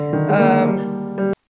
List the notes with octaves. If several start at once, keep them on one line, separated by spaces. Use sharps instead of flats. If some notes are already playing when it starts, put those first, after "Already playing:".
Already playing: D3
D#3
G#3
A#3
G3
G3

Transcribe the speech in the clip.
Ähm,